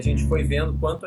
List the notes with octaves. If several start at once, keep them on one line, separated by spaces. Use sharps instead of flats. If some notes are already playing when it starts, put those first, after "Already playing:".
C#2 A2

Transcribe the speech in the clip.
gente foi vendo quanto